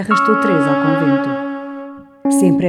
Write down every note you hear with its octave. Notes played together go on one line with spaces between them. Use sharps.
C#4 C#6 E6 F6
C#4